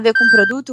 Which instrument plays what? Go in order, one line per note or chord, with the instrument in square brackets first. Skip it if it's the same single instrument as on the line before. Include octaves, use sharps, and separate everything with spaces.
[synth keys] G6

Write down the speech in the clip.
ver com produto,